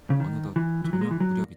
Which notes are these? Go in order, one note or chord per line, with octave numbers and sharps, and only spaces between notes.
C#3
D#3
E3
E3
F#3
G#3
E3
F#3